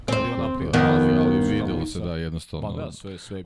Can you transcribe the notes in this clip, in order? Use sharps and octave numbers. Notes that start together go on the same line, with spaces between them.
C4 C5
D#2 D#3 B3